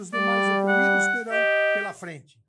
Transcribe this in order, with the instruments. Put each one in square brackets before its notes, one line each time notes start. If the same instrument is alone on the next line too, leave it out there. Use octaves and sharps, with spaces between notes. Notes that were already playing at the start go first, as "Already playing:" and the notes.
[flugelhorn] G3 [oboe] D5
[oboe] F#5
[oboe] G4 [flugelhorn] D#5